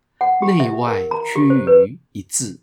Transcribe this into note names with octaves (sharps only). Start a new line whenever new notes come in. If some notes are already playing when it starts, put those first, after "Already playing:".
F#5
G4
E5
A#4
A#5
G4
C5
B4